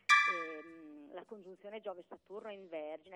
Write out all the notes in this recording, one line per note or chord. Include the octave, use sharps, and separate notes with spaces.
D6 G#6 A6 B6 D7